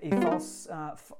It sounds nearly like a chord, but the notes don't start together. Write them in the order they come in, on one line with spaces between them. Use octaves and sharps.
G3 B3 F4 A#4 D#4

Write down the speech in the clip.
e false, uh, f-